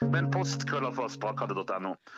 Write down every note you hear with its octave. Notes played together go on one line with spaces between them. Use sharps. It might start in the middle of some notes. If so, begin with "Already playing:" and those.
C#3 A#3